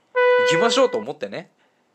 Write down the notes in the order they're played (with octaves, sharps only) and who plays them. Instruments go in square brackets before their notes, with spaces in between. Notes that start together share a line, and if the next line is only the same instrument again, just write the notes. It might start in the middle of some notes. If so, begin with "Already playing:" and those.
[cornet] B4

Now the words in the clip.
いきましょうと思ってね